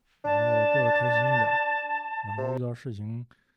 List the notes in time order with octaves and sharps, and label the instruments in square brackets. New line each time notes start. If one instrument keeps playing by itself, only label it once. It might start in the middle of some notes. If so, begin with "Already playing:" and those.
[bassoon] D4 [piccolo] A5
[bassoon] C3